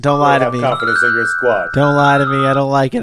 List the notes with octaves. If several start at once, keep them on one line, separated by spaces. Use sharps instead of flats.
D6
E6
F6
F#6
G6
F6
F6
E6
D#6
D#6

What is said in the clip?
Don't lie to have me. confidence in your squad. Don't lie to me. I don't like it.